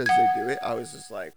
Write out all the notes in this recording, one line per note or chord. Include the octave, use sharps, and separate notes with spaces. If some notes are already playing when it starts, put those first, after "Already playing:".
F#5 G#6